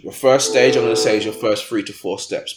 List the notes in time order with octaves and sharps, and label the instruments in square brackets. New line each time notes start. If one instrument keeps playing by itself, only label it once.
[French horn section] B2 B3 C4 E4 A4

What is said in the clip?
Your first stage, I'm going to say, is your first three to four steps.